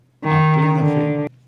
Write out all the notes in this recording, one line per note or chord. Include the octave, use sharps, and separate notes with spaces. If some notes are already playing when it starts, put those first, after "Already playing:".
D#3
D3